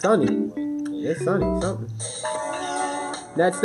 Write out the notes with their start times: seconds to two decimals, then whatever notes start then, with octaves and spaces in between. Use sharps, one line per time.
0.23 G#3 A3 D4 E4 G4
0.57 D4
1.17 C#3 F#4
1.41 B1 F#3 D#4 G4 E5 B5
1.64 A2
2.24 D#5 A5 B5